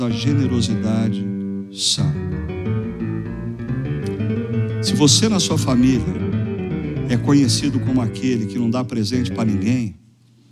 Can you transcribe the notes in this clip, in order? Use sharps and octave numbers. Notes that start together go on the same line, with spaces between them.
A#2 A#3
A2 A3
F#2 F#3
G2 G3
D2 D3
F#2 F#3
D#2 D#3
F#2 F#3
A2 A3
A#1 A#2
A1 A2
A#1 A#2
A#2
C2 C3
D2 D3
G2 G3
A2 A3
A3
A#2 A#3
A2 A3
A2 A3
G2 G3
A1 A2
G2
A#2
A1 A2
C2 C3
C2 C3
F#3
D#2 D#3
F#2 F#3
A3
G2 G3
A2 A3
G2 G3
F#2 F#3
D#2 D#3
D2 D3
C2 C3
A#1 A#2
G2
A1 A2
A#1 A#2
A1 A2
A#1 A#2
G2
F#2
G2
F#2